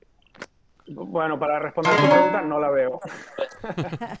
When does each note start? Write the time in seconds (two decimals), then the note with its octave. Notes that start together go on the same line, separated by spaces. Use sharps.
1.85 F3
1.91 G#3
1.98 D3
2.04 C#4
2.11 F#3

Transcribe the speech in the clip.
Bueno, para responder tu pregunta, no la veo.